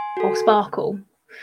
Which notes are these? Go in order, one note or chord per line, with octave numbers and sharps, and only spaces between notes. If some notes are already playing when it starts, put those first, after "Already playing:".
Already playing: G#5 C6
F#4 A4